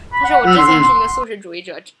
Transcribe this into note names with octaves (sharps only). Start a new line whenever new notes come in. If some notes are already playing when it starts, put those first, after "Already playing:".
B5
F#5
F#5
E6
C6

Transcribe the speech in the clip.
他说我之前是一个素食主义者，